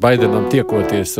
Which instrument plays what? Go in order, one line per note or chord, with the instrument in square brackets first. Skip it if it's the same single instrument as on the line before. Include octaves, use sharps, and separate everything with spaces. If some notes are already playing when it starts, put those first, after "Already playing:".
[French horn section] F3 B3 [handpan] F#4
[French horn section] F2 D3 E4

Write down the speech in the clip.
Baidenam tiekoties